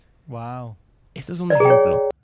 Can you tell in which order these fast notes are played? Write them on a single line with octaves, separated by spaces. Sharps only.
D5 A#5 G#4 G5 C#5